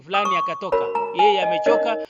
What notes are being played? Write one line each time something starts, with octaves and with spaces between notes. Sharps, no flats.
D#6
C#6
F#4 A#4 C#5 B5
A#5
G#5
D#5
D#4 A#4 C#5 D#5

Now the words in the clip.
fulani akatoka. Yeye amechoka